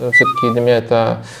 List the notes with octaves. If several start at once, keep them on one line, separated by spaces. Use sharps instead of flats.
B6
D#6
D6